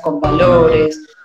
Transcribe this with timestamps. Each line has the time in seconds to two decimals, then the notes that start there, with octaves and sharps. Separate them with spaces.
0.24 F1 F#4 D5 D6
0.39 B1 G#2 B2 D4 D#6
0.51 C#3 F4 D#5
0.68 A1 B2